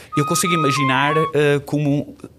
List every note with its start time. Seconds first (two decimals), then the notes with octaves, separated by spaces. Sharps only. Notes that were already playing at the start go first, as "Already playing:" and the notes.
0.13 D#6
0.45 D#6
0.76 C6
0.93 B5
1.10 C#6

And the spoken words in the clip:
Eu consigo imaginar uh, como